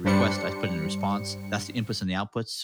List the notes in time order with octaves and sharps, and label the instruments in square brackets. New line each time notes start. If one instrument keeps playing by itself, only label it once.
[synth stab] G2 G3 D4 C5 C#7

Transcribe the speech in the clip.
request, I put in a response. That's the inputs and the outputs.